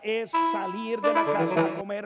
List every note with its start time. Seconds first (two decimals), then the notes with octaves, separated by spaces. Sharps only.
0.34 E4
1.04 D4
1.15 E4
1.27 D3
1.39 E3
1.50 F#3
1.56 E3